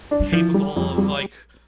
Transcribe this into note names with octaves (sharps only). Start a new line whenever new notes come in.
D4
G3
E3 F3
G3
F2
G3